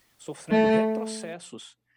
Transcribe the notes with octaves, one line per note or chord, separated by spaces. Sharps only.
A3